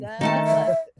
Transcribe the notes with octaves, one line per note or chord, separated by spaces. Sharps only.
D#3 A3 A5
E5